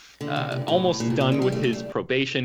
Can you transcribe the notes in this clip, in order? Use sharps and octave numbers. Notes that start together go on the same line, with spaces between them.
D3
C3
G2
A2
A#2
C3
D3
D#3
G3
A3
A3
G3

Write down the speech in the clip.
uh, almost done with his probation.